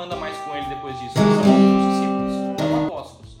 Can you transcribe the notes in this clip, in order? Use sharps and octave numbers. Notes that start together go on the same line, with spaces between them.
G4
D#3 E3 F#3 G#3 G4
G3 C4 G4
D#3 D4